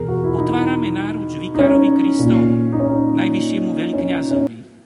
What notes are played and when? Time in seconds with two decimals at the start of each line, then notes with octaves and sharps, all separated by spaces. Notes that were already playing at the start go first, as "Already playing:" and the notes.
Already playing: E2 B2 G#4 A#4
0.08 F#4
0.24 E4
0.34 E4
0.38 D#4
1.55 D#4
1.59 C#4
2.19 A#2
2.73 D#4
2.80 C#4
3.93 C#4
4.01 D#4
4.31 C#4